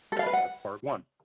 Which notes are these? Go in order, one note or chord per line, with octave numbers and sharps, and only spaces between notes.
A4
F5
B4
F#5